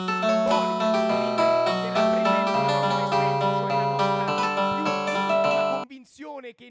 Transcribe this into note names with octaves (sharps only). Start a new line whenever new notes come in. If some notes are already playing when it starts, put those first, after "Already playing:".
Already playing: F#3
A4
A3
C#5
F#3 B4
A3
G4
B2
B2 E4
F#3 F#4
A3 G4
G3 A4
G4
C#3
D4
G3
C#4
C#3 G4
G3
C#3
G3 G4
D3
B4
A4
G3
D3 C#5
D5
G3
E5
D3
E5